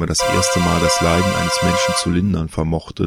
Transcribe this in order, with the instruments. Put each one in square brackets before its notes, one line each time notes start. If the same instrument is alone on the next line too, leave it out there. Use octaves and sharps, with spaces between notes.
[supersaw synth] C5 F5 B5 D6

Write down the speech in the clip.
er das erste Mal das Leiden eines Menschen zu lindern vermochte,